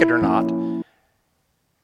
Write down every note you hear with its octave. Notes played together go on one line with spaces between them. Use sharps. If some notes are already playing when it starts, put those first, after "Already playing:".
Already playing: E4
F3 A#3 C#4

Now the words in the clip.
it or not.